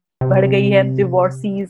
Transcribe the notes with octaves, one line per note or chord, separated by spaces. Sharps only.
C3